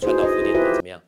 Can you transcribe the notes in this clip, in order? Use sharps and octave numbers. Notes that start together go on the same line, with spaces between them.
D#4 E4 F#4 G#4 B4 C5
D#4 D#5
E4 G#4
F4 G4 B4 C5 E5